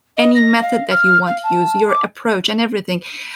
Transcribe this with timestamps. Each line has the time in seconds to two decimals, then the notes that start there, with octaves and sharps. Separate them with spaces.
0.17 D#5
0.35 A#6
0.61 F5
0.91 F6
1.27 F5
1.44 A5
1.88 D6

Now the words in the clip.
any method that you want to use your approach and everything.